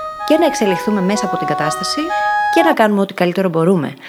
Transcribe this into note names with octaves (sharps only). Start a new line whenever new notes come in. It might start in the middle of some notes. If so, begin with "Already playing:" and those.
Already playing: D#5
G#5
B4
F#4
D#5
G#5
F#4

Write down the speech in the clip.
και να εξελιχθούμε μέσα από την κατάσταση και να κάνουμε ό,τι καλύτερο μπορούμε.